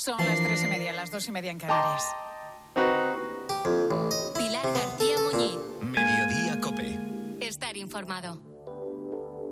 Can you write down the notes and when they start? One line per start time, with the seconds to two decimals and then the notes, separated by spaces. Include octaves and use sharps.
0.19 E3 F3 D4 A#4 A5 C7
1.69 D#5 G5 A5 A#5 C6 D6
2.76 C4 D#4 F#4 B4
3.49 G4
3.65 F2
3.91 A1
4.11 D#5
4.35 E4
4.64 C3
4.75 B3
5.00 A4
5.17 A4
5.33 A#2
5.97 G#3 A#3 G#5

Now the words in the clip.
Son las tres y media, las dos y media en Canarias. Pilar García Muñiz. Mediodía Cope. Estar informado.